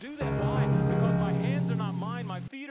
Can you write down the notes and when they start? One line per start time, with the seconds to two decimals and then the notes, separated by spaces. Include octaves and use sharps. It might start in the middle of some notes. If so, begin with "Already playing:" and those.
0.21 C#2
0.38 C3
0.56 C#2
0.72 F3
0.89 C#2
1.06 C3